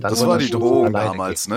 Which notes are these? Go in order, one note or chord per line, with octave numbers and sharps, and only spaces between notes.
A#3
F4